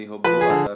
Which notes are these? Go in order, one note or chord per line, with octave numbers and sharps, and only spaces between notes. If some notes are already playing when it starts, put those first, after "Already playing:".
F3 B4
G#4
D3